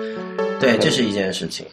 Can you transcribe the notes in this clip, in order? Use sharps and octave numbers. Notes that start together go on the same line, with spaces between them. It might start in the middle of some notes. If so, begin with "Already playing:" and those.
Already playing: A3 A4 C#5
F#3
G3 A4 C#5
B2
G3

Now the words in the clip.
对，这是一件事情。